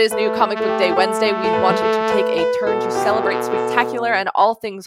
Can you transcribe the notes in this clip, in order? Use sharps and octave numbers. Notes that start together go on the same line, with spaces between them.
A3 B4
A4
A3
A4
G4
G4
A3 A4
A4
A4
B4
A4
B4
B4
B2 A4
G4
A4
A4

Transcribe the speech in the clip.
is New Comic Book Day Wednesday, we Mhm. wanted to take a turn to celebrate Spooktacular and all things